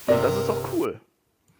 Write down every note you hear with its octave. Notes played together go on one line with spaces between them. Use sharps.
G1 C3 A#4 D5